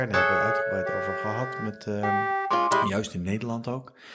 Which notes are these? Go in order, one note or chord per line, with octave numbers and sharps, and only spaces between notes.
G#4 A4 C#5 E5 F#6 G#6
G4
G4 G5
G#3 C#4 F4 C6 D6
G3 G#3 E4 D#5 B5